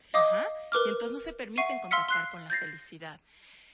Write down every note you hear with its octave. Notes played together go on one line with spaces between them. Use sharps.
D#5 F5 D6 D#6
A#4 B4 D6 F6
E5 F#5 C#6 C7 D#7
F5 C6 E6 F6 B6 C#7
C6 F#6 C7
G6 A6 A#6 C7